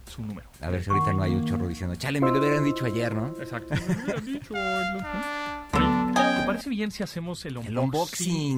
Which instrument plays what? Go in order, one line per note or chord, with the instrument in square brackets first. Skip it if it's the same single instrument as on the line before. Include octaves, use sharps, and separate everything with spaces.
[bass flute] D#3 [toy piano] F#5 C#6
[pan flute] A#3
[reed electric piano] E4 F4 C5 D#5 C6 E6
[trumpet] F5
D4
[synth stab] D2 [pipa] D3 A4 [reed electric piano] F#3 B3 [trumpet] D4
[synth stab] C#4 D#4 D#5 [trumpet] G5 [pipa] G#5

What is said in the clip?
su número. A ver si ahorita no hay un chorro diciendo, chale, me lo hubieran dicho ayer, ¿no? Exacto. Me hubieran dicho en los- Oye, ¿te parece bien si hacemos el unboxing, unboxing.